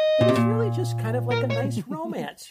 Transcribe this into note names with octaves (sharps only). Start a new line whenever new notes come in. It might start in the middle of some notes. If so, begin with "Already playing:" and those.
Already playing: D#5
A#2
C3
A#2
A#4
C#5